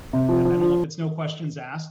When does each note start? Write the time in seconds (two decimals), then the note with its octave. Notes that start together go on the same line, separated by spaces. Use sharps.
0.13 C3
0.29 F3
0.45 F3
0.61 F3